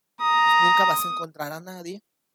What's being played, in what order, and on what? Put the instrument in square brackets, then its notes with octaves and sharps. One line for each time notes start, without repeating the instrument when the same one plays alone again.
[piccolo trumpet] A#5 [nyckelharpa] D#6